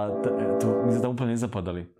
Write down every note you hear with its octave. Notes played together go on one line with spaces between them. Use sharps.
G2 E3 A3 C#4 G4